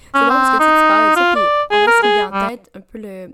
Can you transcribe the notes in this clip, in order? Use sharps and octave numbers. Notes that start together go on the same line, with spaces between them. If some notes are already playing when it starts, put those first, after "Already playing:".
C#4
C4
D#4
F4
D5
G#4
A#4
G#4
G3